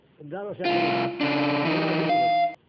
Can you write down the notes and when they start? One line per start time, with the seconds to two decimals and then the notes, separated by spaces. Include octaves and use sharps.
0.65 C2 F4
1.21 C#3 D4
1.65 E3 D#4
2.09 F5